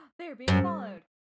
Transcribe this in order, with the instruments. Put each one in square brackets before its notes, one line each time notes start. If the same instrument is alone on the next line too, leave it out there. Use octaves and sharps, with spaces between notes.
[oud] F#2